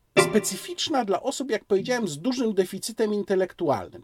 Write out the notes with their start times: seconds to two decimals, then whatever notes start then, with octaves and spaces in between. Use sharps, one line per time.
0.17 D4 G4 F5 B5 C6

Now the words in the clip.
specyficzna dla osób, jak powiedziałem, z dużym deficytem intelektualnym.